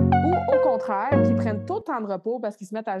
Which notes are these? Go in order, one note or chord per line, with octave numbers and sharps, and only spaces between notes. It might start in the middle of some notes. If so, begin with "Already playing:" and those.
Already playing: F#2 C#3 F#3 A#3
F#5
F5
C5
G#2 F#3 A#3 C#5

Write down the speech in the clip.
Ou au contraire, qu'ils prennent tout le temps de repos parce qu'ils se mettent à